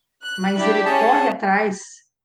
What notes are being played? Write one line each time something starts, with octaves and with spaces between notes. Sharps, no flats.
F#6
D4 E4 G4
C#4 G#4 A5